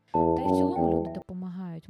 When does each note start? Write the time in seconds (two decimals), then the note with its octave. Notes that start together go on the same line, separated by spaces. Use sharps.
0.14 E2 A5
0.39 G5
0.45 F#2 A5
0.76 E2 G5
1.06 E5